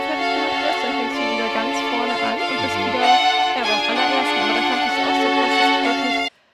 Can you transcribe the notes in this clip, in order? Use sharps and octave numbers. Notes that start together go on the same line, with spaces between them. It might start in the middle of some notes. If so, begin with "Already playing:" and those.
Already playing: C#4 F#4 A4
F5
F5
C#4 F4 A4 D5
D5
F5
D4 F4 A4 F5
F#5
D4 F4 G#4 G#5
F#5
F#5
C#4 F#4 A4
F#5
F5